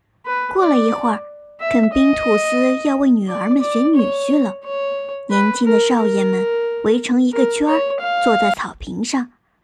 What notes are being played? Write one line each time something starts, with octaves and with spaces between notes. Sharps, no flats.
B4
D5
E5
D#5
D5
D5
C#5
C#5
B4
A#4
A#4
A#4
C#5
F5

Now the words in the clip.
过了一会儿，肯宾吐司要为女儿们选女婿了。年轻的少爷们围成一个圈儿，坐在草坪上。